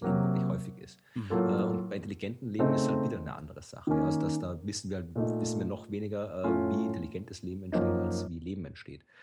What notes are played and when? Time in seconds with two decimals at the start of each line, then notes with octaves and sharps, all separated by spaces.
0.02 C3 F#3 A#3
1.30 A2 F#3 A#3 F4 A4
2.59 C#3 A3 C4 D#4
3.87 D#3 A#3 C#4
5.16 A#2 A3 D#4
6.44 A2 A3 C#4 F4
7.72 F#2 F3 A#3 D#4